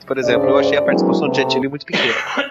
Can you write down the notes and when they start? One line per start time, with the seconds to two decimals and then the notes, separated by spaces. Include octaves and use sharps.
0.23 D2 G2 C#3 C5 D5
0.85 E3 F#3 G#3 A#3 C4 D4
1.23 C3 A3 B3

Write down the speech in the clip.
Por exemplo, eu achei a participação do Jet Li muito pequena.